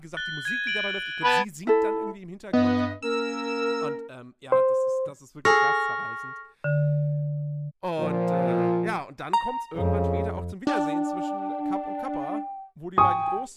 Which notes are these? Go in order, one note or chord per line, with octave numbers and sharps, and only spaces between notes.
F#6 A6 G7
G#6 D#7
D7 F#7
B3 B4 A5
E4 A4
G2 B3 B4 D#5
A#3 C#4 A#4 E6
C5
G#4 A4 C#6 F6 A#6
D3
A#2 F3
A#5
F2 C#3
D4 G5
G5 G#5 C#6 D#6